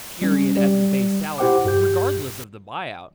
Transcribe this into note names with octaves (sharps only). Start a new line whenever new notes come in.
G3 C#4
G3
E4 G4 C5 F#5 G5 D6
G2 G4 G6